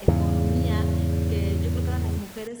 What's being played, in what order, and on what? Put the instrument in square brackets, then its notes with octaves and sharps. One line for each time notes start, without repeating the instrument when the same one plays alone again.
[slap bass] E2 G#2 C#3